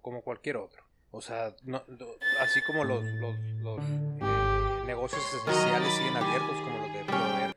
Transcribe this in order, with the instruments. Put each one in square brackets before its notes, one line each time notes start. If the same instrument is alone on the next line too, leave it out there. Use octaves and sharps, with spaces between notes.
[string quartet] A6
[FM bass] A2
D3
[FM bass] G#1 [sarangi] G4
[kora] C#5 [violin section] C6
[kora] D#3 F#3 [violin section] D#5 A#5
[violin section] B5 D6 A6
[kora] G4 [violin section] G#5
[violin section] G#4
[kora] G3 C#4 [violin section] G5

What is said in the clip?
como cualquier otro. O sea, así como los, los, eh, negocios esenciales siguen abiertos, como los de proveer